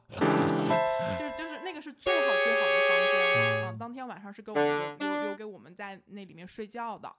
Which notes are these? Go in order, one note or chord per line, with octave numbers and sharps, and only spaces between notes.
C#3 E3 G#3 D4 G4 A4
C5 E5 A5 B5
G4 G#4 C#5
D3
D4